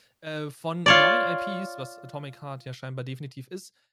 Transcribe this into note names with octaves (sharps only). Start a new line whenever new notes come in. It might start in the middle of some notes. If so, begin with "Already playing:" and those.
F4 C#5 D5